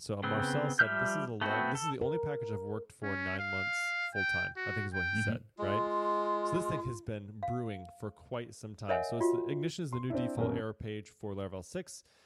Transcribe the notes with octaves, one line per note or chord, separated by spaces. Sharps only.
C#3 B3 C4
F3 G3 E5 F6 G6
A3 B3 C4 F#4
A4
A#4
C#4
F5
G5
F#4
G5
G#3 F4
F5
A#4 C#5 D#5 E5 F#5 G#5
F4 F#4
C6
C4 D4 E4
D#1 A#1 F#2 B2 A#4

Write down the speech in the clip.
So, uh, Marcel said, "This is a long. This is the only package I've worked for nine months full time. I think is what he said. Right." So this thing has been brewing for quite some time. So it's the Ignition is the new default error page for Laravel 6.